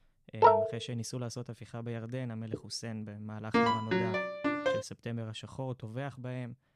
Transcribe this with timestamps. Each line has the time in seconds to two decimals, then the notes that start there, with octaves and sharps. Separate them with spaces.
0.42 A4 A#4 E5
3.54 A#3
3.66 B5
3.91 F#3
4.14 D5
4.44 D4
4.66 C5